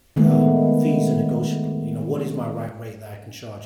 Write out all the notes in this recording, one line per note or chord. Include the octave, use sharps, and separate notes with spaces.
D#3 G#3 A3 B3